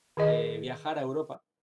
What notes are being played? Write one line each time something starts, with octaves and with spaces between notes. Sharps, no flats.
D#3 G#4 D#5